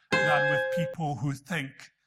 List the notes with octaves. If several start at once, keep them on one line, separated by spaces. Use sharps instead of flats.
C5 G#5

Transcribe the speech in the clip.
than with people who think